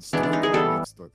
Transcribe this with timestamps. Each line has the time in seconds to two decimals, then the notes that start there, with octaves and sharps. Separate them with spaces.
0.13 E3 G#3 B3 D4
0.23 D4
0.33 D#4
0.43 G#4
0.53 E3 G3 B3 A4